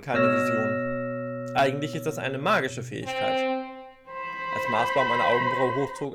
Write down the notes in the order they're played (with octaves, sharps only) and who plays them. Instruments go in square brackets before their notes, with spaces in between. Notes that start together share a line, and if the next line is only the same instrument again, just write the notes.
[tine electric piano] B2 C#5 E6 F6 A#6
[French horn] C4
[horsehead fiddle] C5 B5